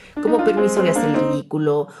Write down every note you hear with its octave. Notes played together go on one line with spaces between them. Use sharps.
D4
D#4
D4 F4
G#3 C4
G#3 C4
A#3 D4
C4 D#4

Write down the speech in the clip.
como permiso de hacer el ridículo,